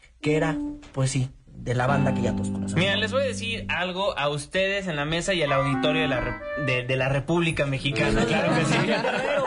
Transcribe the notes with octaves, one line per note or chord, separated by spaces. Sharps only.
D4
G2 G3 B3 C5 G5 A5
F5 F#5 B5 C6 D6
C4 F#4
G#3 D#4 E4
D5
A2
C#3 E3 G#3 D#4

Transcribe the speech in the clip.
que era, pues sí, de la banda que ya todos conocemos. Mira, les voy a decir algo a ustedes en la mesa y al auditorio de la, Re- de, de la República Mexicana. Claro que sí.